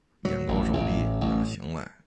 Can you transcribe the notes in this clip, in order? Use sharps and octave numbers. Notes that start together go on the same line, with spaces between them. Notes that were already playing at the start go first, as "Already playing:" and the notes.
A2 F#3
A1
A1
A2
A1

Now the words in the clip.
眼高手低，那行嘞，